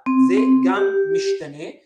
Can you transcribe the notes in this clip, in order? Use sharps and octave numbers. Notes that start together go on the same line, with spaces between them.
C4
C4
G4